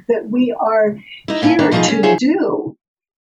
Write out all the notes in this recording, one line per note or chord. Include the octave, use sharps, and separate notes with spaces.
D#4 E4
A#2 C#4 E4 A4
D#3 D4 B4 C#5
B2 F3 A3 D#4 F4 G#4
C#4
D#4 F4 G#4 C5 C#5 E5